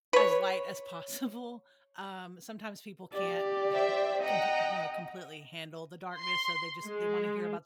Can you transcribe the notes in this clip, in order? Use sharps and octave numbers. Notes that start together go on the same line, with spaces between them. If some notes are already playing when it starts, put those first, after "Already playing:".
B4 C#5
G4 D5
C5 E5 G5
D#5 F#5 G5 A#5
C6
G#3